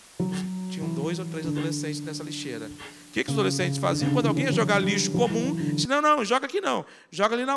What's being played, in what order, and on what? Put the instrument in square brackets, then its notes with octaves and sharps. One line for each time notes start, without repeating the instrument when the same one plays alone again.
[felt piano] F#3
E3
D3
C#3
C#3
D3
C#3
D3
E3
C#4
F#3
G3
F#3
E3
E3
D3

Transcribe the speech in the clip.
Os, tinham dois ou três adolescentes nessa lixeira. O que, que os adolescentes faziam? Quando alguém ia jogar lixo comum, disse: não, não, joga aqui não, joga ali na